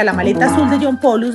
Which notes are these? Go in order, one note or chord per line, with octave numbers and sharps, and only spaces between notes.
F2
B2
E3
F#2